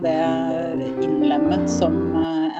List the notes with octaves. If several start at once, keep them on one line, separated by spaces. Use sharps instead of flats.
C3
C3
C4
C3
G4
D4
F2
A#3
G3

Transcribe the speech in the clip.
det innlemmet som eh,